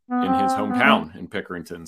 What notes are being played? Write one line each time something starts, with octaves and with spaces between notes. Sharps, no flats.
B3
C4
B3
A3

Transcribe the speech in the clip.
in his hometown in Pickerington.